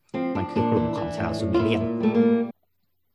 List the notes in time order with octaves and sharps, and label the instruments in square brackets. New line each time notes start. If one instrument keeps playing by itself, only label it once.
[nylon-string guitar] F3 C4
F3 D4
A#2 D4
E3
E3
A2
A2
F4
A#2 E4
A#2
G3 A3
A#3
G3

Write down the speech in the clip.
มันคือกลุ่มของชาวซูเมเรียน